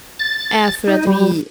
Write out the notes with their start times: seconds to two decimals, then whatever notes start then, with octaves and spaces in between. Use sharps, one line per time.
0.19 A6
0.87 D#4
1.07 G3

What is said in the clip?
Är för att vi